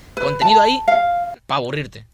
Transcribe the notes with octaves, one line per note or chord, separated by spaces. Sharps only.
B4
A5
F5